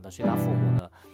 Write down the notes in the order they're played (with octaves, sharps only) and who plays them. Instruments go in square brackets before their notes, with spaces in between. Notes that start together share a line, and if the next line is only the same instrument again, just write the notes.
[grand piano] G2 E3 G3 D4 [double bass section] B2